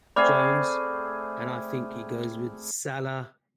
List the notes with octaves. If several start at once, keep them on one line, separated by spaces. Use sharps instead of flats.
A3 C4 G#4 D5 B5 D6 F6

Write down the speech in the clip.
Jones, and I think he goes with Salah,